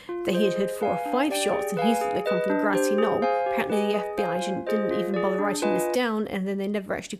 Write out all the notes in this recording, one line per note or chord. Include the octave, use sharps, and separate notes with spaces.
F4
G#4 C5 D#5
G#4
B4 F5 G#5
D4
G4 D5 G5
G#4
B4 F5 G#5
G#4
B4 D#5
D4
G4 C5
G#4
C5 F5 G#5
G4
B4 D#5 G#5
G#4
C5 F5 G#5
F4
G#4 C5 D#5
F4
G#4 D5
D4
F4 B4 D#5 G#5